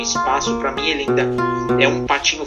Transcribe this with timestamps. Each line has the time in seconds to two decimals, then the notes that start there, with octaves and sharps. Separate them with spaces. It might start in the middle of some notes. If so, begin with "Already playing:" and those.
Already playing: A#3 G#4
0.15 F4
0.46 A#3
0.77 G#4
1.08 B2
1.38 F4
1.69 B2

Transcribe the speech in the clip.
espaço, para mim ele ainda é um patinho